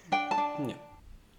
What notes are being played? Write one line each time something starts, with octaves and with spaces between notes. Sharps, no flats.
D4 G5
A5
D4